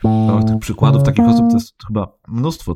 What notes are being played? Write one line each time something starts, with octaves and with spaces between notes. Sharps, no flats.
A2
C#3
A#3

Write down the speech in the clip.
O, tych przykładów takich osób to jest chyba mnóstwo.